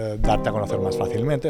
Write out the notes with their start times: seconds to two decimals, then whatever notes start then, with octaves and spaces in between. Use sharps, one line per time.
0.24 D#3 G3 C4 D#4 C5
0.70 B2 A#4 C5 D5